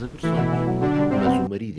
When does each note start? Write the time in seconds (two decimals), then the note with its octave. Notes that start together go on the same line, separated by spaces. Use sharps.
0.23 E3 A3 E4
0.37 B2
0.52 B2
0.67 F#3
0.81 D3 D4 F#4
0.96 G3
1.10 C3 G3 C4
1.26 B3